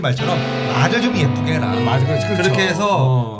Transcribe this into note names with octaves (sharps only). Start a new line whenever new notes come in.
C3 A3 B3 C4 C5 E5
G#2
F#4 A#4
E5 G#5